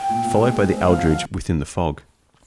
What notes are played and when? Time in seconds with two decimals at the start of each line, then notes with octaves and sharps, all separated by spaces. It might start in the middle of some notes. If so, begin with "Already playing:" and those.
Already playing: G5
0.09 A#2
0.24 A#2
0.40 G#3
0.56 G#3
0.72 C4
0.87 F3 F5
1.04 F5